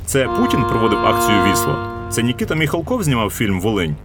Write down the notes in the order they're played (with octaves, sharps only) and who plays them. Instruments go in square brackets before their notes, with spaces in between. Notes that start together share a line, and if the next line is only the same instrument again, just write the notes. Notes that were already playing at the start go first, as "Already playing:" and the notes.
[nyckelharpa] A#3 F4